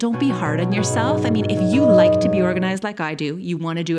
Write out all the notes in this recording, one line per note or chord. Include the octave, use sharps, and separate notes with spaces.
B2 C#4 F#4
F#3 C#4 F#4
B2
F#3
G#4
G#2 F#4 B4
G#2
G#2
G#2
G#2
F#3
G#2 B4 D#5
F#3
F#2
F#3
F#3